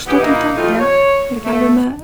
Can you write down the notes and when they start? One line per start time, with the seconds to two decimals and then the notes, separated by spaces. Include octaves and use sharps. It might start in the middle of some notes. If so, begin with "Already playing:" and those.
0.06 E3 B3 G4
0.20 A#2 A#3 D#4 E4
0.55 F3 G3 A3 C4 D#4 F4
0.79 C#5
1.43 A3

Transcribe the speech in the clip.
stúdenda. Já. Ég er ekki alveg með